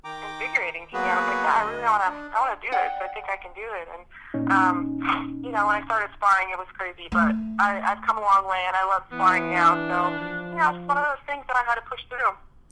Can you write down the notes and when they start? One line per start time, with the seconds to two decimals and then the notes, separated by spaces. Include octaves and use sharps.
0.04 D#3 G5 A#5 D6
0.93 F#3 A#3 B3 F#4 G#4 B4
1.49 D2 D#5
2.07 D4
2.72 D5 F#5 G5
4.34 A#2 C#4 D#4
7.12 A3
9.12 E3 B3
9.54 D4
10.19 F3